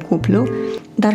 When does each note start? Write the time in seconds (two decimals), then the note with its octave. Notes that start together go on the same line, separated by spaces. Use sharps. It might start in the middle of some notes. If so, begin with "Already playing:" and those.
0.21 A#2
0.32 G4
0.44 A3 C4 A4